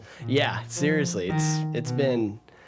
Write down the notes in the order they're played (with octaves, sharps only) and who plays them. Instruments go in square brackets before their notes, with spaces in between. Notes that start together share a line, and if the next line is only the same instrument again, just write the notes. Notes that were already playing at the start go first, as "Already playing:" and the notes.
[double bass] A#2
F3
D#3
B2